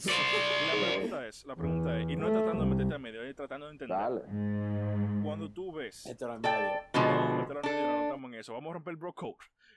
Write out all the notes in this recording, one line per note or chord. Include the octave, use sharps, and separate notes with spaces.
C5 D5
E2
A3
C2
G#2
A4 D5 G5
B2 D3 F3 G#3
D4 A4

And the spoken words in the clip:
La pregunta es, la pregunta es, y no es tratando de meterte al medio, es tratando de entender. Dale. Cuando tú ves, era el medio. no, meterlo al medio, no, no estamos en eso, vamos a romper el bro code.